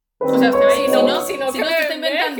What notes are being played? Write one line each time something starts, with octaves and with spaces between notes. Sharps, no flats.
D#3 G3 C4 B4
C#5
C#5
B2 G#3 B3 D#4 F#4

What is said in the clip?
O sea, si usted va a si decir, no, si no, si no si que, no, me, usted está inventando.